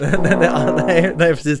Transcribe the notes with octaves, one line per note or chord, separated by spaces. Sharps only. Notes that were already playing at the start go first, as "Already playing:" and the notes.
B1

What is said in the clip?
nej, nej, nej, precis.